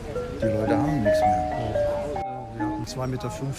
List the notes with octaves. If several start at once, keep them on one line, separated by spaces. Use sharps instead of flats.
B4
C#5
D4
F5
D#5
F#5
F5
D5
G5
D#4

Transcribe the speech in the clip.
die Leute haben nichts mehr. Wir hatten 2,50 Meter